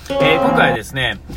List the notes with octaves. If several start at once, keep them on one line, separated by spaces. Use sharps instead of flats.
C#4
C#3 C4
E3 A#3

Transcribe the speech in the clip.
えー、今回はですね、